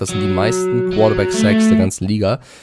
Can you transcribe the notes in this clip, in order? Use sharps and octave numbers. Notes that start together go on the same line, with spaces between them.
F#3
F#3
A3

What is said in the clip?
Das sind die meisten Quarterback-Sacks der ganzen Liga.